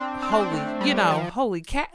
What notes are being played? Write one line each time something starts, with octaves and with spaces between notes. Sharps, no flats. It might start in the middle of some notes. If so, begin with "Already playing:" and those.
Already playing: C4 D4
C4
D4
C4
A3
G3
F3